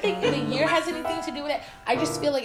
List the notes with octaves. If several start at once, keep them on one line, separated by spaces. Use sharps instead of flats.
F#3 G#4 F5
G1 G#2 D3
C#6 F6 G#6 A6 D7
B3
E5 F#5 G5 B5
G1 A#2 E4 A#4 E5 D6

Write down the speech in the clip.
think the year has anything to do with it. I just feel like